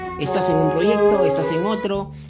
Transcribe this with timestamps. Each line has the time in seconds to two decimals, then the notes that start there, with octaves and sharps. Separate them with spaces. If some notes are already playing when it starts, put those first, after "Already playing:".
Already playing: F#4
0.24 F#3 G#4
0.83 G#3
1.13 C#4
1.42 B4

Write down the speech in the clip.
estás en un proyecto, estás en otro,